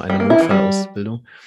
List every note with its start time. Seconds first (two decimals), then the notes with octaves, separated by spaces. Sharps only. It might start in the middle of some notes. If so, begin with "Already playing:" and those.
0.10 G3
0.20 A#3
0.30 E4
0.40 E3
0.51 G3